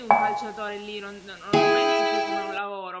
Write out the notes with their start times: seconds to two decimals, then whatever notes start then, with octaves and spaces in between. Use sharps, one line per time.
0.11 G#5
1.53 E4 G#4 G5